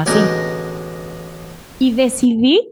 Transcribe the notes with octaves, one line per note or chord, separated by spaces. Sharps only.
A1 B2 D3 G#3 D#4 A#4